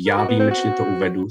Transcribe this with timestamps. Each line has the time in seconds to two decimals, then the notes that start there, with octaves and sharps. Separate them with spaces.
0.06 A#4
0.17 F#4
0.29 B3
0.40 C4
0.51 F#4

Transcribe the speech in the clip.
já výjimečně to uvedu,